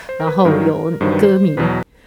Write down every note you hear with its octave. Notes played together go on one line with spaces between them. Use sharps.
C5
A#4
B4
G2 D#3 F#3 A#4
G2 D#3 F#3 C5
B4
C5
E2 B2 F#3 B4